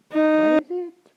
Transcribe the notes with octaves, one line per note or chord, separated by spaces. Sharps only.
D#4